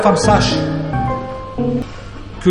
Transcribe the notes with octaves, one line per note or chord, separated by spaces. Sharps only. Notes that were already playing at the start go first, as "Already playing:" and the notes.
A#4 B4
G#1 G2 B2 A4 G#6
D#3 C#4 D#4
C2 B2 G5 C#6
C5 C6
C#3 A#3 B3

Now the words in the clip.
femme sache que